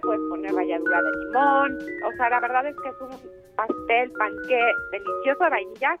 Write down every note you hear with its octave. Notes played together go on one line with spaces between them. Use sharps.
D#4 F#4 A#4 D#6
D#4 F#4 A#4
F#6
D#4 A#4 C#5 F6
G#6
D#4 A#4 C#5 F#6
F4 G#4 C#5 B6
A#6
G#6
F#6
F4 G#4 C#5 F6
F#4 C#5 D#6
F#4 C#5
D#4 F#4 B4 D#6
D#4 F#4 B4 F6
F#6
F#4 A#4 C#5 F6
F#4 A#4 C#5 D#6
F#4 C#5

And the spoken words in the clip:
puedes poner ralladura de limón. O sea, la verdad es que es un pastel, panqué delicioso de vainilla